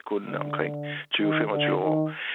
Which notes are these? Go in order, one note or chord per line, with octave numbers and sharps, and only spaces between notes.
D3
D#3
D3
D#3